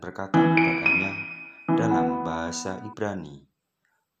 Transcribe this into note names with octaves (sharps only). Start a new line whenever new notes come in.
E3
D7
D#7
E3
B3